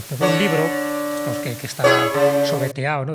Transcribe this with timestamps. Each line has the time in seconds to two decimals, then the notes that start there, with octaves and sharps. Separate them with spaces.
0.21 D3 D4 C#5
1.84 E4 G#4 C#5
2.14 C#3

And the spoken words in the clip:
Tengo un libro, estos que, que está sobeteado ¿no?